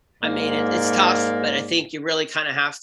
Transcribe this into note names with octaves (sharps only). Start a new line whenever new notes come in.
G#2 A#3 D5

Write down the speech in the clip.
i, I, I mean it, it's tough but i think you really kind of have